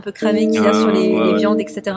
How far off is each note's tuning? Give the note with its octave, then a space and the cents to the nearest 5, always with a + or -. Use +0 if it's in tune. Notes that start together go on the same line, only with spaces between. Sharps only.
A3 +0 D#4 +0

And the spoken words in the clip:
peu cramés qu'il y a Ah, sur les, ouais, les ouais. viandes, etc.